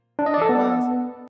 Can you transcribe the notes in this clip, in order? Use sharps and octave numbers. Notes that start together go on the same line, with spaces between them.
D4
D#5
D5
A4
B3